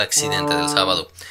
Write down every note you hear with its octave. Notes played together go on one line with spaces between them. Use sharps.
D3